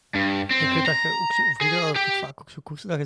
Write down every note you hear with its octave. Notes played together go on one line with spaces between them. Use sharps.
G2
C4
A#5
G#4
G4